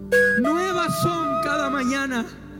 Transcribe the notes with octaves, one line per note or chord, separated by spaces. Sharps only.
B4 G#6
E5 D#6